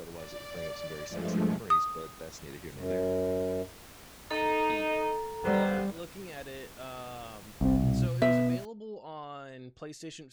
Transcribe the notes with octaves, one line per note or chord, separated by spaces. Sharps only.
D5
G2 F3 G#3 A3
D#6
F#2
D#4 A4 A#5
D3 G3 B3 C5
G1 C2 C4
B2
B3 E5